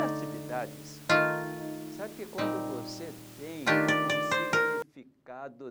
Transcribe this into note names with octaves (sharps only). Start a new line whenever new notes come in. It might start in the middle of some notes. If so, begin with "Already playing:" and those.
Already playing: D3 A3 D#4 D5
D#3 A3 D#4 F4
A#2 G3 C4 D#4
D#3 A3 D4 F4 G4
D5
D5
C5
A#4